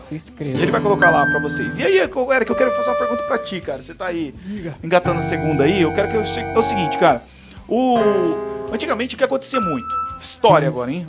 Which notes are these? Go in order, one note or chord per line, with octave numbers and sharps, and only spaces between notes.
E2 D3 D4
G6
D5
F#1 C#3 E3 A#3 E4 F#5 G5
C#4
C3 G#3
E6
D#3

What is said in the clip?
Se inscreva. Ele vai colocar lá pra vocês. E aí, Eric, eu quero fazer uma pergunta pra ti, cara. Você tá aí engatando a segunda aí. Eu quero que eu. É o seguinte, cara. O. Antigamente o que acontecia muito? História agora, hein?